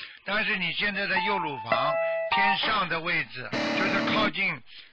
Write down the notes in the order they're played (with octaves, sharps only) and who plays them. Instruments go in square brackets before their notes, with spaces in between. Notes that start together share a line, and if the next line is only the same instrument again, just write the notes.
[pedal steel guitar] A5
E5 G#5
G5 A#5 D6
[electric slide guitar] A3 A#3 C#4 D#4 D5